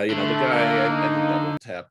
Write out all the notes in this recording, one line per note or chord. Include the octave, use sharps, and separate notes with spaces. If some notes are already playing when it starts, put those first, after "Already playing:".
D3 A3
A#3
D#4